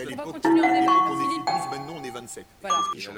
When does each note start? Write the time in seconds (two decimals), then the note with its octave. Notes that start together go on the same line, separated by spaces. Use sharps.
0.45 E4
0.63 F#5
0.88 C#6
1.47 G5
2.70 D6